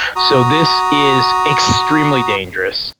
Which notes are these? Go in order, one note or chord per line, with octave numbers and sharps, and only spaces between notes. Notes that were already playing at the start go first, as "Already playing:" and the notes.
F#4 A#5 D#6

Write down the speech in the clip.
So this is extremely dangerous.